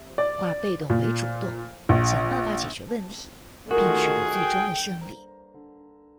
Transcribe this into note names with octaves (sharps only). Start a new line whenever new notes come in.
D5
A#2
A#1
D#3 A3 F4 F#4 G#4 A#4
G5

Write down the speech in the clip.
化被动为主动，想办法解决问题，并取得最终的胜利。